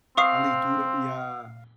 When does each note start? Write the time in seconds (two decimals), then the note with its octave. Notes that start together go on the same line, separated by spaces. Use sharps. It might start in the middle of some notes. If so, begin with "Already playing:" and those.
0.17 C4 F5 C#6 D#6 C7